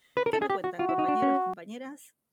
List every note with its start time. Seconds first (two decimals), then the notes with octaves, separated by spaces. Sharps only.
0.17 B4
0.26 A#4
0.33 A4
0.42 G#4
0.50 G4
0.64 F#4
0.79 F4 F#4
0.89 E4
0.99 D#4
1.08 D4
1.22 C#4